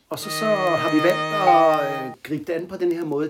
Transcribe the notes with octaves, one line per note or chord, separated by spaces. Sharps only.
D#3 D#5
G5